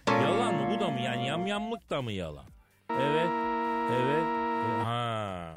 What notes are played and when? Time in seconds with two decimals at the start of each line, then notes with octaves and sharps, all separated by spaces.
0.07 A#2 G#3 B3 C#4 A4 C#5 F5
2.89 A#3 E4 A#4